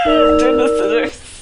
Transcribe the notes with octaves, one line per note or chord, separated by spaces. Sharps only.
D#4 A#4 D5 E6 F7